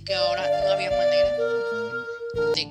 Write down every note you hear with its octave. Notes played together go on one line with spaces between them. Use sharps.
D5
F5
D5
F5
D5
F5
D5
A#4
A#4